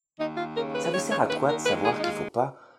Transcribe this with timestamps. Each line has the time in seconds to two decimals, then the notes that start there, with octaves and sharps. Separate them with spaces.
0.19 D#2 D#4
0.37 F4
0.56 C#3 A#4
0.74 B4
0.84 B4
0.93 D#2 C#5
1.11 C#5
1.29 D#2 B4
1.48 A#4
1.66 G#3 B4
1.85 G#4
1.99 D#4
2.03 D#2 F4